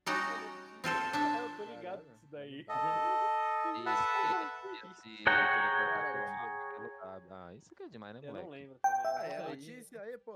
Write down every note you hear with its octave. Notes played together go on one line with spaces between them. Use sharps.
G3 C#4 D#4 F#4 D5 A#5
C4 F4 A4 C5
D4 E5 A5
A4 D#5
A4 B4 E5 F#5 A5
G#4 C#5 F#5 G5 A#5
G5
E5